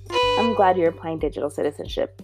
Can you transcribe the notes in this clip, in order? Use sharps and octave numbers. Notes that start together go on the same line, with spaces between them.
B4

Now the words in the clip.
I'm glad you're applying digital citizenship.